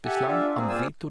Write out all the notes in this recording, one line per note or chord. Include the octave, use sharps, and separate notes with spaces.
G4 A4 E5 F#5 G#5
D4 F4 D5 E5
A#3 C4 G#4
F4 C5 D5 G#5 E6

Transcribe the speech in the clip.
bislang am Veto